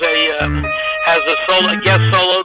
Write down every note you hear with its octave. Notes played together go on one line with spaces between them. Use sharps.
D5
D2
D#5
G#3
A2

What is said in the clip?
a um, has a solo, a guest solo.